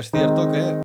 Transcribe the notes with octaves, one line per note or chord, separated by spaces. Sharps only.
D#3 G#3 C4 D#4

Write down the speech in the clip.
es cierto que